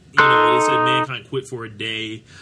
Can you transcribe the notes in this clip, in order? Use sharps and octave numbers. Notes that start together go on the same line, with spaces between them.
D#4 A4 C6 F#6